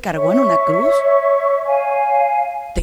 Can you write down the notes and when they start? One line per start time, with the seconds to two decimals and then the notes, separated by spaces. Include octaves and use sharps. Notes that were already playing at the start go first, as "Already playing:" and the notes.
0.14 C#5 E5 C#6
1.66 F5 G#5